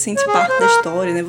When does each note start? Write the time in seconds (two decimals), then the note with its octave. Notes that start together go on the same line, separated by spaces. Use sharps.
0.16 C#5
0.27 G#4
0.38 F5
0.49 C5
0.60 A#4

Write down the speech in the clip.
sente parte da história, né?